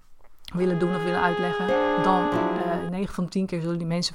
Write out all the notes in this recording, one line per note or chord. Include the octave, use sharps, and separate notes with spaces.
G#4
D4 C5 F#5
F3 F#3 E4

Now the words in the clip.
willen doen of willen uitleggen, dan uh, eh, 9 van 10 keer zullen die mensen